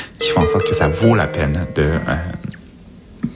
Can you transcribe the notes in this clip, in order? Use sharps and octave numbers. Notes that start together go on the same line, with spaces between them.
D3 A#4
A4
D#3 A#4
B4
C5
F3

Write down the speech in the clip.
qui font en sorte que ça vaut la peine de... Euh,